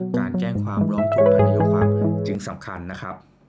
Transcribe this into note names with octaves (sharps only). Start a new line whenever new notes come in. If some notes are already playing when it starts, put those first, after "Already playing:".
Already playing: B2 F#3
B2
F#3
G#2
E3 G#3
G#2 E5
E5
E3 G#3 C#5
B4
G#2 G#4
E3 G#3 G#4
G#2 G#4
E3 G#3